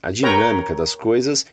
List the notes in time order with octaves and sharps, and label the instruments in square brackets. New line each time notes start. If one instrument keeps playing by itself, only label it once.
[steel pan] A#4 B4 C#5 G5 A#5